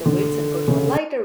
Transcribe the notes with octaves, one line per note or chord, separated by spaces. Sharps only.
D3
C#3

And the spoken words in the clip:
the weights and go to a lighter